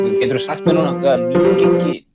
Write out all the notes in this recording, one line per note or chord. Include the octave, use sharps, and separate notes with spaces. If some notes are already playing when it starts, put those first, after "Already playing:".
Already playing: G3
F3
F3
G3
F3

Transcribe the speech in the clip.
Getur þú sagt mér núna að nýgengi